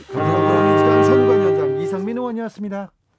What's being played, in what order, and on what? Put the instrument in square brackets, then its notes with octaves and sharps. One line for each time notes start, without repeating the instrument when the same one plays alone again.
[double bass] G#2 D#3 [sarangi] G4